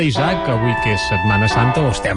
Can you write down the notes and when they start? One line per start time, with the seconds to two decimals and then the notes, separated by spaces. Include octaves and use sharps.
0.15 F#3 E4 G4
0.63 A5
1.50 G2 F#4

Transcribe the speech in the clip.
Isaac, avui que és Setmana Santa o estem